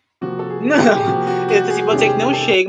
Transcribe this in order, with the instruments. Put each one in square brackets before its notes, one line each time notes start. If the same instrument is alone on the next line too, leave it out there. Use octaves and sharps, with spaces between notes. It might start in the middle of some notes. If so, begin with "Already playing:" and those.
[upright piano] C3 F3 A#3 F#4
A4
G#4
G4
G#4
G4
C3 F3 A#3 F#4
F#4
F#4
G#4
E2 C3 D#3 G#3 C#4 G#4
G4
G#4
A4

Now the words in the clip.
Não, eu assim, pode ser que não chegue,